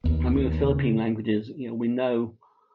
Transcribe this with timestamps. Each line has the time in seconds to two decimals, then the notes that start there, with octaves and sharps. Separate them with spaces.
0.04 D#2 B3
0.34 D#2
0.63 C#3